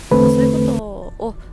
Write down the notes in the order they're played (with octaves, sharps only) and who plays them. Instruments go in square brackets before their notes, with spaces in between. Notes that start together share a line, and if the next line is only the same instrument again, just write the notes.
[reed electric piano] E2 D3 A3 C4 B4